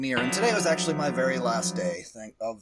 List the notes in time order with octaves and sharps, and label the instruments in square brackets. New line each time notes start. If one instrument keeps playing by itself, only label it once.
[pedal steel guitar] F3 F#3 A3 D4 E4